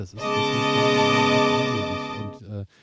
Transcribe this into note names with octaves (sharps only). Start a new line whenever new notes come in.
C#3 G#3 B3 D#5 A5 D6